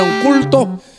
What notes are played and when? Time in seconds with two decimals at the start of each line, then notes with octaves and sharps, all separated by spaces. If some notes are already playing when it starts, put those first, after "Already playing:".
Already playing: G4
0.09 A3
0.25 D4
0.41 C#3
0.57 F#3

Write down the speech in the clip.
a un culto.